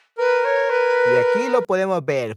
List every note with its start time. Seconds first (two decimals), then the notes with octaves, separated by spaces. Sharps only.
0.18 A#4 B4
0.44 C#5
0.69 B4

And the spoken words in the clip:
Y aquí lo podemos ver.